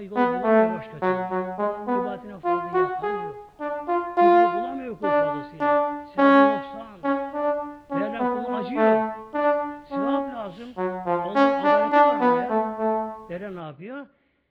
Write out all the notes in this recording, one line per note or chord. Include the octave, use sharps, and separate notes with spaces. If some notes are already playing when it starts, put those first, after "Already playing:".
B3
A3
F#3
F#3
G#3
B3
F4
F#4
G#4
D4
F4
F4
D4
D4
C#4
C#4
D4
C#4
B3
B3
A3
D4
C#4
F#3
F3
C#4
D4
D4
B3
A3
A3